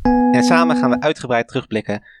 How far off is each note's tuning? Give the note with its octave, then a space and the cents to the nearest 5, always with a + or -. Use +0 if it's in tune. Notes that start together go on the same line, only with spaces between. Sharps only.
B3 +0 G#5 +0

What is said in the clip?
en samen gaan we uitgebreid terugblikken